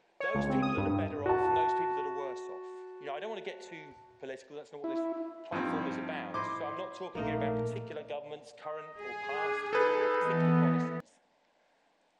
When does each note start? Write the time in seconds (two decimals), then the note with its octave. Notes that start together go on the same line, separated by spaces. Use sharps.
0.20 C#5
0.35 C#2
0.50 C4
0.62 D#6
0.77 G2
1.26 F#4 A5
4.84 E4
5.52 G2 F3 C4 D#4 E4
6.34 E4 C5 D#5 C6 D6
7.15 A#1 A3 A#3 D#4 A#4
8.63 D#5
8.99 G#4
9.34 D4
9.73 D#4 A4 B4
10.24 E3 B3 D#5